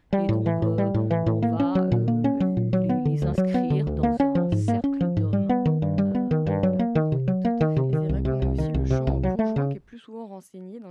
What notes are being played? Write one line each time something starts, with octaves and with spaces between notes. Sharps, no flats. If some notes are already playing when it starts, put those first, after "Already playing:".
G3
A2
E3
A2
G3
A2
E3
A2
A#3
C#4
F#3
A#2
A#3
C#4
F#3
A#2
F#3
B3
D3
D2
F#3
B3
D3
D2
A#3
C#4
F3
G#2
A#3
C#4
F3
G#2
G3
B3
D#3
G2
G3
B3
D#3
G2
F#3
A#3
D#3
C3
F#3
A#3
D#3
C3
D#3
C2
C3
C2
D#3
C2
C3
C2
F#3
A3
C#3